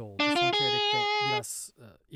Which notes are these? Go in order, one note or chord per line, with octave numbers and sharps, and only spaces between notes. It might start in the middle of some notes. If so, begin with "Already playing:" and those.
D4
F4
G#4